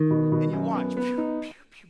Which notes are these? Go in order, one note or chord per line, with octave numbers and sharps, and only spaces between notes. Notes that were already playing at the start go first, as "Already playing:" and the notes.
Already playing: D#3
B2
B2
F#2
B3
B3
D#4